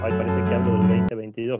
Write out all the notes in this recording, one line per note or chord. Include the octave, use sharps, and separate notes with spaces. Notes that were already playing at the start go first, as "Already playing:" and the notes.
Already playing: F#2 F#4
F#3 A3 A4
F#2 A4
F#3 A3
A2
F#3 A3
B4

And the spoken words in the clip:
Ay, parece que hablo del 2022,